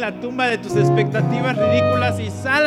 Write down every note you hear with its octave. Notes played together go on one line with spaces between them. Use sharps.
C#3 F4
C#3 E3 F3 B3
G2 D3 B3 D#5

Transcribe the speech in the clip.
la tumba de tus expectativas ridículas y sal